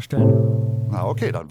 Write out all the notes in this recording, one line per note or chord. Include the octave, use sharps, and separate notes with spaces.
A2 C3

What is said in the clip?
stellen. Na okay, dann